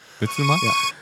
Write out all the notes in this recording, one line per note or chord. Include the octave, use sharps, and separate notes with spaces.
C#6 D#7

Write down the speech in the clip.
Willst du mal? Ja.